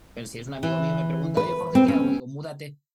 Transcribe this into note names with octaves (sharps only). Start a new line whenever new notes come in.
E3
B4
C4
C#4